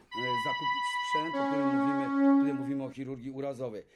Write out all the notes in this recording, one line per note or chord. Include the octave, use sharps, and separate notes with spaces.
B5
C#4